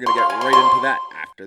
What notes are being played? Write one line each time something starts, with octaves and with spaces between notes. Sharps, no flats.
C6
F5
G#5
C6
C6